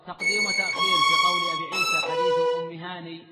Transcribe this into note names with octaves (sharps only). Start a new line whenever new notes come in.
C#7
C#6
E6
B4